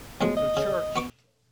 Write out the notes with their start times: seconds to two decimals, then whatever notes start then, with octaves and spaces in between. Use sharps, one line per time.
0.21 B1 A2 F3 G#3
0.36 D#5
0.57 C#3
0.96 B3 C#6 D6